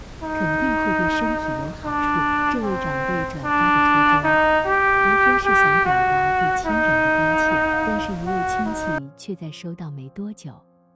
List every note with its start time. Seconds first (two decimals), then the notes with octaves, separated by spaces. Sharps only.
0.23 D#4
1.84 D4
2.64 C4
3.44 D4
4.24 D#4
4.65 G4
5.45 G4
5.85 F#4
6.66 D#4
8.26 F#4
8.67 D#4